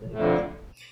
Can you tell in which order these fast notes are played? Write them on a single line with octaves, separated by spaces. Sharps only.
A2 F2 D3